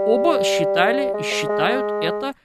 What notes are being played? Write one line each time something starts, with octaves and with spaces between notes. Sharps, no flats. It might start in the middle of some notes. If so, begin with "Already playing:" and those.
Already playing: G3
G#3
G#3
G#3
G#3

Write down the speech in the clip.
оба считали и считают это